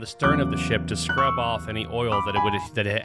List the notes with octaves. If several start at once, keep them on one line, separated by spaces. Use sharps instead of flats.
E2 C#3 F#3 D6 F#6
F#6
C#6 E6
B5 D6
G#5 B5